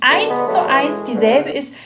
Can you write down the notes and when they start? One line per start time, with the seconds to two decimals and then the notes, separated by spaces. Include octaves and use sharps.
0.09 B2 D3
0.28 G#3 B3
0.47 F#3 A3
0.65 E3 G#3
1.15 B2 D3
1.31 C#3